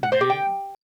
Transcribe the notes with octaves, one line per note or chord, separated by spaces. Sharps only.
F#5
C5
G4
G5